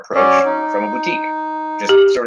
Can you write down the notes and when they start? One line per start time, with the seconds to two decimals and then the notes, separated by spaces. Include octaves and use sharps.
0.15 F#3 C#4 D5
0.45 D#4
1.89 G4